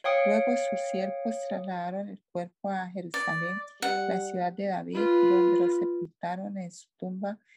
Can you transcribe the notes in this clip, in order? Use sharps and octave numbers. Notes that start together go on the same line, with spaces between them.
C#5 F5 G5 D#6 C#7
D5
G3 F#5
F4 B4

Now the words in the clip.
Luego sus siervos trasladaron el cuerpo a Jerusalén, la ciudad de David, donde lo sepultaron en su tumba